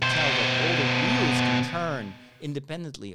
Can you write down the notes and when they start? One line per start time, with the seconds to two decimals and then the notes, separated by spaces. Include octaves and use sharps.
0.02 B2 C5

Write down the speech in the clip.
tell that all the wheels can turn independently